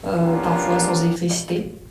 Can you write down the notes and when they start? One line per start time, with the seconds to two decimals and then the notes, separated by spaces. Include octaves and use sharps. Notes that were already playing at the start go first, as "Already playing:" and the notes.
0.20 G3 A#3 B3 C#4 D4 F4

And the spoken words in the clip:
parfois sans électricité,